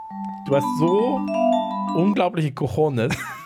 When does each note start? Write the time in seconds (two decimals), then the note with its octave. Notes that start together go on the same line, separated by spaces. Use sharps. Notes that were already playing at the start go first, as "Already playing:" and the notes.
Already playing: A5
0.10 G3
0.29 G3
0.46 D4
0.53 A5
0.63 B3 B5
0.82 G3
0.88 A5
0.99 G3
1.17 D4
1.28 E5
1.34 B3 F5
1.53 G3 A5
1.70 G3 B5
1.88 D4 B5